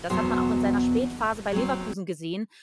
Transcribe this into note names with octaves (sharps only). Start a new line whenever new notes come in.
E2 B2 F#3 C5
F#3 C4